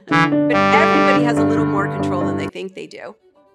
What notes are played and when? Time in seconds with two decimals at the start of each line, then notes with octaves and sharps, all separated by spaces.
0.11 D3 E3
0.32 D4
0.53 G2 G3
0.73 A3
0.94 D4
1.16 D3
1.37 G2
1.57 D3
1.79 D3
2.00 G2
2.21 G2